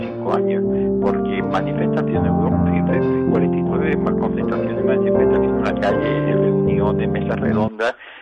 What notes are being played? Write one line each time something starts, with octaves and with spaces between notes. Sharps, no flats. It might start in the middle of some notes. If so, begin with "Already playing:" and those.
Already playing: A#2 C5
G3
C2
A#3
D3 A#4
A3
F2
F2
C3 C5
F3
C2
A3
A#2 A#4
C5
G3 C5
D5
C2 C5
A#4
A#3 A#4
C5
D3 C5
G3
E2
A#3
A2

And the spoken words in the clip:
cinco años porque manifestaciones, hubo 49 concentraciones y manifestaciones en la calle, reuniones, mesas redondas,